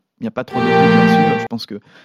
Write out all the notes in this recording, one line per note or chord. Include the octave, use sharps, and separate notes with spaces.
A#2 F3 A3 G4 A#4